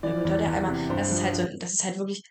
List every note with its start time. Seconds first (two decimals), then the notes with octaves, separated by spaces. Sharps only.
0.03 E3 D5
0.25 E2
0.46 E2
0.68 C3
0.90 G2 C5
1.11 F3